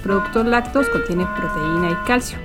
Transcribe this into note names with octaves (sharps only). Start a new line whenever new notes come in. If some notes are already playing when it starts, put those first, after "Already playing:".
G#3
B3
A#4
G#3